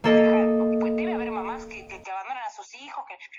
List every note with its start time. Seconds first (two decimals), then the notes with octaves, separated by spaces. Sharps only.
0.04 A#3 A4 D#5